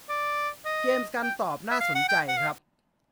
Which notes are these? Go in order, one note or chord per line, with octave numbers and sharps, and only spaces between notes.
D5
D#5
G5
E5
F5
F#5
G5
F#5
F5